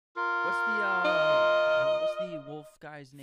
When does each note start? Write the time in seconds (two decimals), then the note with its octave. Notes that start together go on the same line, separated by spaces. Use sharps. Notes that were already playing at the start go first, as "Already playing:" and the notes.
0.16 F4 A#4
1.05 D#5